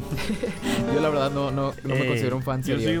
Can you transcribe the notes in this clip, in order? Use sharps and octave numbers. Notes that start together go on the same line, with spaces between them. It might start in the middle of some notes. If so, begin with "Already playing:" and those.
Already playing: D2 C#3 G3
A#1 A#2 G3
A#3 A#4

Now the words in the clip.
Yo la verdad no, no, no me Eh, considero un fan Yo soy serio.